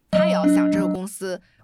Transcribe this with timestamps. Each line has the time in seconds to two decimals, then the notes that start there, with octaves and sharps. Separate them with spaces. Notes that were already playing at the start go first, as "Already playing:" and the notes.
0.13 F#3 D#5
0.44 D4
0.73 F#3